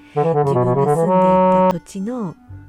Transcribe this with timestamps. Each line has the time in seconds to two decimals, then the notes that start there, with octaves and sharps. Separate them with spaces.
0.17 D3
0.24 E3
0.34 D3
0.44 C#3
0.55 B2
0.65 B2
0.76 C#3
0.86 D3
0.95 E3
1.06 F#3